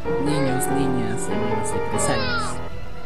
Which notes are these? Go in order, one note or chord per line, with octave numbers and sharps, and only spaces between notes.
D2 C#3 F3 A#3 A#4
G#4
F#4
D2 C#3 F3 A#3 G4
E2 B2 G#3 G#4
G#4
A4
A#4
E2 B2 G#3 G#4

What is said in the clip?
niños, niñas de menos de 3 años,